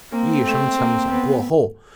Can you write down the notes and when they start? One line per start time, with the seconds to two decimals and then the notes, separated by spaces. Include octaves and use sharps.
0.12 A#3 C4
0.45 A3
0.78 A#3
1.10 B3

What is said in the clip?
一声枪响过后，